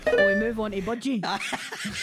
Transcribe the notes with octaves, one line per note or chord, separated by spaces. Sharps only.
D#5
B4
D5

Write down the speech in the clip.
Well, we move on to Budgie.